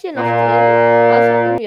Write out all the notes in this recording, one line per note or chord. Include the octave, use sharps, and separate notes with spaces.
A#2